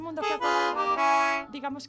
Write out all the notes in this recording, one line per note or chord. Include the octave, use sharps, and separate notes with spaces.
G#4 A4
F4 G#4 B4
A#3 G4
C#4 E4 G#5